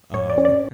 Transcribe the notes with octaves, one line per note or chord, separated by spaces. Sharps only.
A2 C#5
D5
C#4
D5